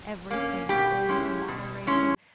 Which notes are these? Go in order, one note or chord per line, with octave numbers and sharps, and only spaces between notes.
A#3 C#4
B2 G4
G#3 C#4 E4
B2
G#3 C#4 E4